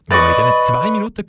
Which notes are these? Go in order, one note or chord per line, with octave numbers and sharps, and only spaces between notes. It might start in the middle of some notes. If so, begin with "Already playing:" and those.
B4 D5 D#5 C#6